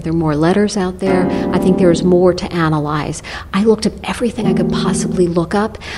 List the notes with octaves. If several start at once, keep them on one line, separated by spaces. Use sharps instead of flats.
D1 C#3 F3 G3
E3 G#3 A#3 F#4 G4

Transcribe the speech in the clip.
There are more letters out there. I think there's more to analyze. I looked up everything I could possibly look up,